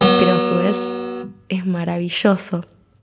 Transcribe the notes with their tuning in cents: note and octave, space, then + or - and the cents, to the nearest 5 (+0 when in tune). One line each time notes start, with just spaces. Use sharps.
F#3 +20 B3 -35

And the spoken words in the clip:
pero a su vez es maravilloso